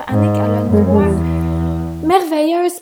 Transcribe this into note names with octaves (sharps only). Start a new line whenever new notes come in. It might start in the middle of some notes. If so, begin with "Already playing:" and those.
G#2
F#2
E2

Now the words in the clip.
Annick, elle a une voix mm-hmm. merveilleuse.